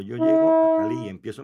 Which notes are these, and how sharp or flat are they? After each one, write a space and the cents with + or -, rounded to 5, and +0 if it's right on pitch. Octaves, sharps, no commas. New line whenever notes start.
E4 -35